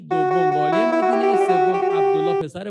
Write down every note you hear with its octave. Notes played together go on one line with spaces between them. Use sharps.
F#4
F#4
F#4
E4
E4
F#4
G4
G4
F#4
G4
F#4
G4
F#4
G4